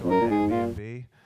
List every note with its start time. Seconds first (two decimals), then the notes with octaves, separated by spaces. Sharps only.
0.04 F2
0.10 F#2 A#4
0.21 A#2
0.30 G#2 G#4
0.50 A#2 F4